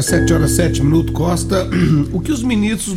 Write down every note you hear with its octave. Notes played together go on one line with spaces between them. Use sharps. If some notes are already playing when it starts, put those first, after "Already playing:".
C2 A2 C4 E4 A4 G#6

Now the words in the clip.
7 horas 7 minutos, Costa. O que os ministros